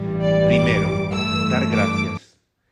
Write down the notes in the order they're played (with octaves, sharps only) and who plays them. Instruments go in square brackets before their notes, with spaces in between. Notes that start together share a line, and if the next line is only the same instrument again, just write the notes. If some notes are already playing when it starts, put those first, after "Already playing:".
Already playing: [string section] A1 G2 E3 G3
D5
D6
G2 E3 A3 E6
D6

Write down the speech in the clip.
Primero, dar gracias.